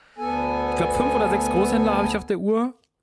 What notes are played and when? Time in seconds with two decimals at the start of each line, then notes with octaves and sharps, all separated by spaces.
0.18 D2 B3 A4 G#5